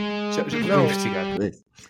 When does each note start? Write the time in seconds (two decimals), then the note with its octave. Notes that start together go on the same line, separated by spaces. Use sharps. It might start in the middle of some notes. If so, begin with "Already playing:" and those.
Already playing: G#3
0.52 A#3
0.63 G#3
0.75 G3